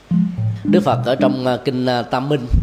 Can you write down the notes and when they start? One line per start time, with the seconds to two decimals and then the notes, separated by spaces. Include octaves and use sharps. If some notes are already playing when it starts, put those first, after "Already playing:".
0.11 F3 G#3
0.38 A2
0.65 G#3 D4
0.92 B2
1.19 G#3 D4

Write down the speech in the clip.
Đức phật ở trong à, kinh à, tam minh